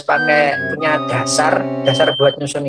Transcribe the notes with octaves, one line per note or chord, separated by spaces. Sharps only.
D#3 B3 G6
F#2 C3 G#6
C3 C#4 D#6
G7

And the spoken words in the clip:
pakai punya dasar dasar buat nyusun